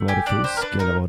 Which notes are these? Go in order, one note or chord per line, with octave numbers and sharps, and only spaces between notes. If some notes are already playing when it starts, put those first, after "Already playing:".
Already playing: A3
G4 G#5
D4 D5
G4 C5
A#4
D4 B4
D#4 A#4